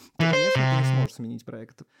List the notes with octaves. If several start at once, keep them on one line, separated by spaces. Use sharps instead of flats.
E3
C5
C3